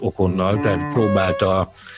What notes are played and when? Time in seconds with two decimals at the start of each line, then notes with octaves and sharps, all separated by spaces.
0.18 F#2
0.53 D3
0.96 C#5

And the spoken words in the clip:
Okonnal, tehát próbálta,